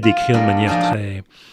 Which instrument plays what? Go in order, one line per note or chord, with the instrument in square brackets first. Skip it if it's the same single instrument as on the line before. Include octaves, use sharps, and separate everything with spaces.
[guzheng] F4
G3 A#3 B3 D4
F3 G#3 D4 D#4 F4 G#4